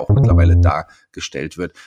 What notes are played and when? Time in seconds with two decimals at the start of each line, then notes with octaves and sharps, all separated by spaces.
0.09 G#2
0.16 C#3
0.23 A#2
0.30 F2